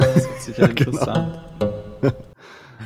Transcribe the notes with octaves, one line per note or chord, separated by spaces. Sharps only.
C3
E3
G#2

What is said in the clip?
Das wird sicher Genau. interessant.